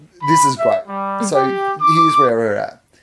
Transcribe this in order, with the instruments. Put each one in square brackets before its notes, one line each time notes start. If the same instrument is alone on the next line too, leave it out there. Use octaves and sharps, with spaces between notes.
[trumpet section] B5
E5
G3
G4
D6